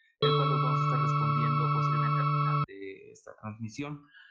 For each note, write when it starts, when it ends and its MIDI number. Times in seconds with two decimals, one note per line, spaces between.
0.22 2.64 50
0.22 2.64 85
0.22 2.64 88